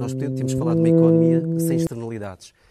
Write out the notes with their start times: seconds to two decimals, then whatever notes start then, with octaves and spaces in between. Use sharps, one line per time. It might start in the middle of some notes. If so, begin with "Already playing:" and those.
Already playing: C3
0.62 E3
1.41 E3